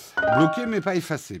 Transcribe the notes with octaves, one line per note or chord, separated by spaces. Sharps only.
D#5 G5 C#6 F6 F#6